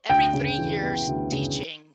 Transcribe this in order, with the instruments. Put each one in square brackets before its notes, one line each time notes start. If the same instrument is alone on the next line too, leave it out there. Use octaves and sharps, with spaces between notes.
[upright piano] D2 [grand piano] G5
[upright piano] C#3
E3
B3
D2
C#3